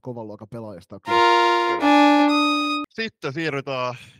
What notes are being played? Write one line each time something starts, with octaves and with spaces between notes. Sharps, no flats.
F4 A#4
D4 G#5
D#6